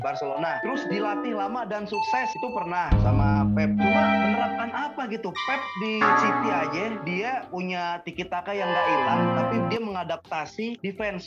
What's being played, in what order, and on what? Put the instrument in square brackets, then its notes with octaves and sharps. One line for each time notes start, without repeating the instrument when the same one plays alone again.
[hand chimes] F#5
E5
A5
A6
F4
D4
B4
D#6
[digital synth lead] A5
[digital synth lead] G#2 [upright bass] G#3
[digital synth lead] F#2 [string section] A#4 E5 G5
[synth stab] B5 C6 D6 A#6
B2 C#4 D4 G#4 A4
[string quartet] C5 D5 G#5 A5 B5
A#2 F3 C4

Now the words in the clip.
Barcelona. Terus dilatih lama dan sukses itu pernah sama Pep. Cuma menerapkan apa gitu? Pep di City aja dia punya tiki taka yang nggak hilang, tapi dia mengadaptasi defense